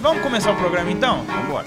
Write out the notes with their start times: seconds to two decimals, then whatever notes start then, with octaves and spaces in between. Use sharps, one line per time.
0.12 C#3 G3 F4 G#4
0.42 D#3 G3 A3 F4
0.58 F#3
0.86 G#3
1.28 F#3 G3 C#4 F#4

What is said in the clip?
Vamos começar o programa então? Vambora.